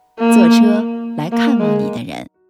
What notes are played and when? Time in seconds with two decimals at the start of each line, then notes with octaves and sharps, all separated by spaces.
0.19 A#3
1.32 A#3
1.60 G#3